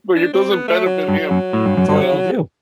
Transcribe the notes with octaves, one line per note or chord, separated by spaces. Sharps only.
D4
C4
B3
A3
F#3
G2
F#2
A2
G2
F#2
G2